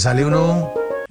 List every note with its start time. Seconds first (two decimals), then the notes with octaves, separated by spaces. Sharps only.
0.06 F#5
0.19 D4
0.31 C5
0.48 D#5
0.63 G#5
0.76 A#4
0.90 C#5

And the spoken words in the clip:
sale uno